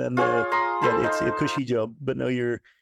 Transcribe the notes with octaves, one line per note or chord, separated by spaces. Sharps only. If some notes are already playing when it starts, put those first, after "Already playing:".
F4 G#4 C#5 G#5
A#5 C6 D#6
A4 C5 A5 B5
D#4 C5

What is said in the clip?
And uh, yeah, it's a cushy job, but no, you're